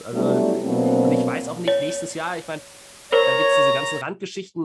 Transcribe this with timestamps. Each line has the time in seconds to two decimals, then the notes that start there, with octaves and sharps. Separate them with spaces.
0.13 F#3 G3 A3 B3 D4 E4
0.63 B2 F#3 A#3 C4 D4 C5
1.68 C#5
3.12 A#4 C5 C#5 A#5